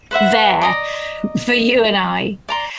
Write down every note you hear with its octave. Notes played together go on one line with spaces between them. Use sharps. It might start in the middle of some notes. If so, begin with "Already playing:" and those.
B4 C5 E5 F#5
D5 D#5 A#5
D5 A#5 C6